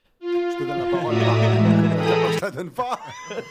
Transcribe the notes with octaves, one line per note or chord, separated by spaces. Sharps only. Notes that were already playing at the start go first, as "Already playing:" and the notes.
F4
A2 F#4 D5 E5 A#5 D#6
E3 G#3
G#4 A4 G5 A#5 B5 D#6